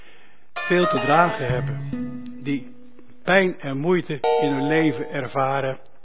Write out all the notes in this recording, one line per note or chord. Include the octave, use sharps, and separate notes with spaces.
F4 D5
D#5
G#4 A#5
A3
C#3
B3
A#4 D#5 F#5 A5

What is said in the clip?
veel te dragen hebben, die pijn en moeite in hun leven ervaren,